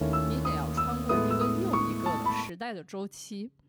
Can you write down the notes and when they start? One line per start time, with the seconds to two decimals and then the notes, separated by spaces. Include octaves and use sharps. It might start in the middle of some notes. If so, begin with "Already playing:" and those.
Already playing: D#2 D#3 A3 C#4 E4
0.13 E6
0.45 D#6
0.77 E6
1.09 A2 G#3 B3 E4 D#6
1.30 E6
1.41 D#6
1.73 C#6
2.06 A5
2.25 B5